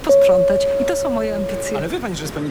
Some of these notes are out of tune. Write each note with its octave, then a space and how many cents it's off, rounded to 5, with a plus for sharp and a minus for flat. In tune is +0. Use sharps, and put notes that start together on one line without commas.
C#5 +0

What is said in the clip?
posprzątać. I to są moje ambicje. Ale wie Pani, że jest Pani